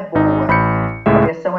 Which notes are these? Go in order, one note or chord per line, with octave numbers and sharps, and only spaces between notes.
G#1 D#4
A1 B5 G6 C#7
C#2 A2 G#3 E5